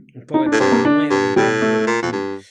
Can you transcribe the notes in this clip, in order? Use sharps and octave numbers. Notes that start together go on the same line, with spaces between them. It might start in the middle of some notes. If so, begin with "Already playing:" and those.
D#4
D4
A2
G2 C4
A#3
D4
G2
A2 G3
A3
A#2
F2
G2